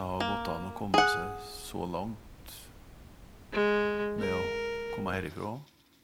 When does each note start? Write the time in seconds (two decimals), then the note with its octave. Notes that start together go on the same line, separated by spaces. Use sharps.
0.20 A#3
0.94 G#4 F#5
3.53 G#3
4.19 A#4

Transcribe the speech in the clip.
har gått an å komme seg så langt med å komme herifra.